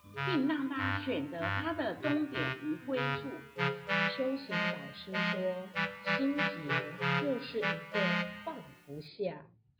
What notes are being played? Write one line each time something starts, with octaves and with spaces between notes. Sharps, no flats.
C#3
G2
G2
C3
C3
C#3
C#3 F3
E3 G3
F3 G#3
F3 G#3
E3 G3
E3 G3
E3 G3
C3 E3
C#3 F3
E3 G3
F3 G#3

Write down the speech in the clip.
并让他选择他的终点与归处。修行导师说。心结就是一个放不下，